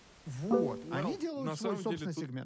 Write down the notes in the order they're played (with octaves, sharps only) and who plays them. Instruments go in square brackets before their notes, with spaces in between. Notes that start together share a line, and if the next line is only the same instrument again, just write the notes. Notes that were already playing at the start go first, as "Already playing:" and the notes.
[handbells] A#3 G4 B4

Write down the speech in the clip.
Вот. Well, Они делают свой собственный деле, сегмент.